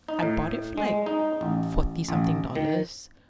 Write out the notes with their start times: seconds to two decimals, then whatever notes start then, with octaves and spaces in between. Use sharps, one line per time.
0.08 D#4
0.23 A2
0.78 G#3
1.06 D#4
1.41 A1
2.08 A1
2.55 D#3